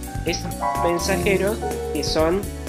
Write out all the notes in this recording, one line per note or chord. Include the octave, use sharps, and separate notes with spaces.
G5
D5 F5 G5 G#5 B5 C#6
C#3 F3 C4 F4
G#4 A#4 F#5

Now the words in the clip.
esos mensajeros que son